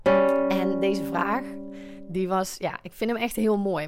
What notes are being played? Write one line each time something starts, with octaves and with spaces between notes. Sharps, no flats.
G3 C#4